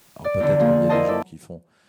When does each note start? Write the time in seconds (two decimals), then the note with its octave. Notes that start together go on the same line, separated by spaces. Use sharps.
0.24 D5
0.40 E2 D3
0.60 F3 A#3 G#4
0.89 E4 A#4 C5 D#5 A5
1.08 E4 A4 D5